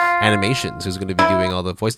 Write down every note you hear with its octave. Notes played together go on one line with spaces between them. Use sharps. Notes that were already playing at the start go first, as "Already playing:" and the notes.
Already playing: F4
E4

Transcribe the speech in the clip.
animations? Who's going to be doing all the voice?